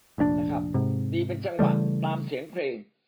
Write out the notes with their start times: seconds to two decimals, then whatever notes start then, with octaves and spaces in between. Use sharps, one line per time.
0.18 F1 A#1 C#4 D4
0.74 G#2 C3
1.59 C#3 E3 G3 A3